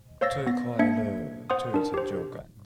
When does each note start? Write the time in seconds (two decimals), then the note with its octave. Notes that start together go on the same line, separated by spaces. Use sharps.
0.21 C5 C#5 F5 E6 A6 A#6
0.47 B3 A#6
0.79 A#3 D4 E5 G#6 C#7
1.50 C5 F#5 C6 D#6
1.74 D4 A#4
1.94 G4 C5